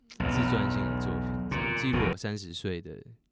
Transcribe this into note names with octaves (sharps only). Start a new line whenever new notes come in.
B1 E2
A#2
F1 D#2 B2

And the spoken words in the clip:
自传性的作品，这样记录我三十岁的